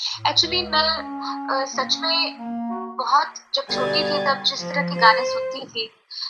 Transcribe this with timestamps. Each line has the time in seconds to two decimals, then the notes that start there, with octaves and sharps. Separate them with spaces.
0.12 A2
0.41 C#2
0.97 C#4
1.73 A#3
1.87 C#4
2.37 A#3
2.70 F#4
3.69 B2 D3 G3 D#4 G#5 G#6 A6
4.58 F3
4.93 C5